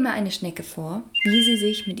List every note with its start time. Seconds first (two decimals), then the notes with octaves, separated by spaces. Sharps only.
1.15 F7
1.21 C7
1.27 G#6
1.33 G7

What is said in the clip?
mal eine Schnecke vor, wie sie sich mit